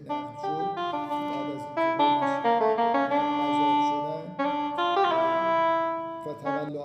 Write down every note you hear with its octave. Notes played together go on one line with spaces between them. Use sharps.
D4
G4
G4
F4
D4
D4
E4
D4
C#4
A#3
A3
A#3
C#4
D4
C#4
D4
F4
G4
F4
E4
C#4